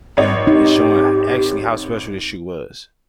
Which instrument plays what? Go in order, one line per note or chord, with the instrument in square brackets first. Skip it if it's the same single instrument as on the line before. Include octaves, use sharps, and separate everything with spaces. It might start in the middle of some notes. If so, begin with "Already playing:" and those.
[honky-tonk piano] G#1 C#5 D#5
[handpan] D#4 [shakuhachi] G4